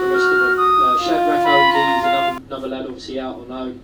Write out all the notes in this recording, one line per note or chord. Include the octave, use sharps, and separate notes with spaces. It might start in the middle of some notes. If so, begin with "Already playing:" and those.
Already playing: F#4
F6
D#6
F4
B5
A#5
F5